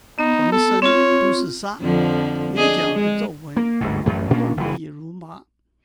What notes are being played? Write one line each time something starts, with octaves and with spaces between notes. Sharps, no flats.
B3 D#4
A4
C4 F4 C#5
F2 D3 F3
D4 G#4 D#5
G#3
A#3
G1 D2 G#2
A1 F#2 A3
A#2 A#3 C#4 D4
F#1 E3